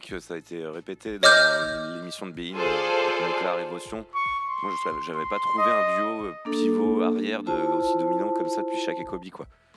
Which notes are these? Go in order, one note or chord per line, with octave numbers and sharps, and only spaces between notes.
C#5 D#5 D6 F6 G6
F4 G#4 A4 C5 D5
C#6
C6
C6
D#5
A#3 D4 A4
E4 F4 C5 A5